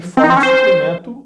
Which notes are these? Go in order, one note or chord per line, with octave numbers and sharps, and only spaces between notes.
C4
D#4
C4
C#4
C5